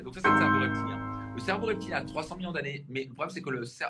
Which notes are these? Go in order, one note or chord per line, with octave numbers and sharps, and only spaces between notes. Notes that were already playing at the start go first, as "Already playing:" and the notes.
G#1 D#4 C6 E6 G6 C#7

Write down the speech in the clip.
Donc, ça, c'est le cerveau reptilien. Le cerveau reptilien a 300 millions d'années, mais le problème, c'est que le,